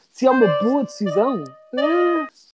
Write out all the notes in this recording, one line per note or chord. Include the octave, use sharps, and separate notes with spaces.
C5
D5
D5
D#5
D5
D#5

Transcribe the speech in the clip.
Se é uma boa decisão, uh,